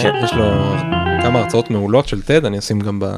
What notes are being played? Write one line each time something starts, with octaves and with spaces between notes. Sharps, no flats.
G#4
G4
F4
E2 E4
C#3
E3
F2 F4
G4
E3
F4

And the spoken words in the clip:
כן. יש לו כמה הרצאות מעולות של TED, אני אשים גם ב...